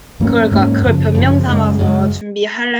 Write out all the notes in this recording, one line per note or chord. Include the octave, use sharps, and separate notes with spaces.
G#2 F#3 A#3 C#4
G#2 F#3 A#3 C#4
F#2 C#3 F3
F#2 C#3 F3
F#2 C#3 G#3
F#2 C#3 G#3